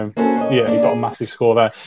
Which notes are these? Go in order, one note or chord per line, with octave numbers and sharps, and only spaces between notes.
A#3 C4 C#4 F#4 A4
C#5 D#5
A#3 D4
G#4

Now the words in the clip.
Um, Yeah, he got a massive score there.